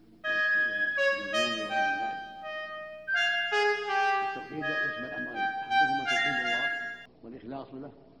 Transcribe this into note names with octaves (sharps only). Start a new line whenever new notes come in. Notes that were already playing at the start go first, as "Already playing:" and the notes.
D#5 G#6
C#5
D#5
G5
D#5
G6
F5 G#6
G#4
G4
D#5 G#6
G5
G5
F5 G#6
A#6
G#6
F5